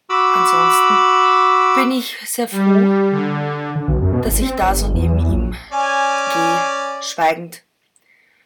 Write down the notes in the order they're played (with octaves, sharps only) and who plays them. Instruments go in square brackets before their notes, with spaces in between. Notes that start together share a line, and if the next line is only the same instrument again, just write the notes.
[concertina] F#4 B5 D6 E6
[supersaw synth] G3
D3
[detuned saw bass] D3
B1
F#2
B2
G#1
C4
G1
E2
E2
A#1
[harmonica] C#4 D5 G#5